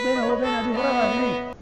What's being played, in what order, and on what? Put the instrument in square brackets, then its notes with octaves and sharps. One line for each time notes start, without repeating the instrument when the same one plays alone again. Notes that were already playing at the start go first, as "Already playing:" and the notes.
Already playing: [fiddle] B4
[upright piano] D#5
C#5
B4 D#5
[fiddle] A4
B3
[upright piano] C#5 E5
B4 D#5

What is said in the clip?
بينه وبين أبي هريرة اثنين